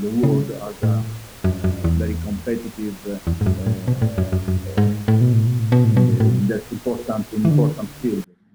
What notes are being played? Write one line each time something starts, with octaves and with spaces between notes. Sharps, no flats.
C#3
A2
F#2
F#2
E2
E2
G#2
F#2
A2
B2
A2
F#2
F#2
F#2
G#2
A2
B2
A2
B2
A2
B2
A2
B2
A2
A2
B2
E3
D3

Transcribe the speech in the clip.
the world as a very competitive in, the, in that important important field.